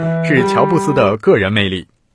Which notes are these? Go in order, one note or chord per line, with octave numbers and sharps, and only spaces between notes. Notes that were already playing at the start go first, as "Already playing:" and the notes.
Already playing: E3
G3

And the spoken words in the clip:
是乔布斯的个人魅力。